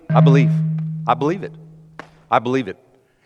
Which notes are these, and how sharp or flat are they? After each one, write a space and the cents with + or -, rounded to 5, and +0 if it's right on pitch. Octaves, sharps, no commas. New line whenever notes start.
D#3 +30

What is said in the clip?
I believe. I believe it. I believe it.